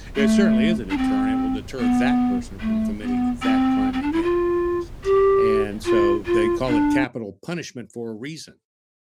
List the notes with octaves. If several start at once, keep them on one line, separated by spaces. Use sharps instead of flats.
A3
D4
C4
B3
A3
B3
C4
C4
D4
E4
F4
G4
F4
F4
D4